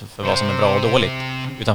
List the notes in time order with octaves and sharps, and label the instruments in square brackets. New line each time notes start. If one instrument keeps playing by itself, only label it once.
[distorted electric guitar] C3 [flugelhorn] C5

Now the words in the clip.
för vad som är bra och dåligt. Utan